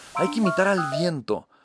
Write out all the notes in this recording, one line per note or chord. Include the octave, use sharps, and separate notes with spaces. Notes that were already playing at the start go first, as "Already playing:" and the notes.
F5 A#5 C6 E6 D7
D4
E5 C#6 F6
A6
G5 D#6 E6 F#6 G#6
D#5 E5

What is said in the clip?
Hay que imitar al viento